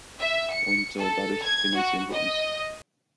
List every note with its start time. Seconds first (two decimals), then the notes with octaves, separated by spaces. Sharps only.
0.20 E5
0.55 C#7
0.99 A4
1.45 G#6
1.78 F#4
2.13 D#5